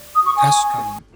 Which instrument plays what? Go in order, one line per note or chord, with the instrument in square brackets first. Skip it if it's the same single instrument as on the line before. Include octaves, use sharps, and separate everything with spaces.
[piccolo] D#6
C#6
G#5